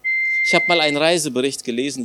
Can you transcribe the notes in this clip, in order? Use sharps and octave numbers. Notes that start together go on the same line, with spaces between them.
C7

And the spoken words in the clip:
Ich habe mal einen Reisebericht gelesen.